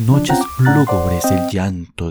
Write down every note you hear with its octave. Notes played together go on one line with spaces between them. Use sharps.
C#3 F3 D4
C4 C#4 F4 F#5 G5 A#5
D6
A2 D4 F#5 A#5 F#6 A6
C5 D5 F#5 C6
C4 D#5 G5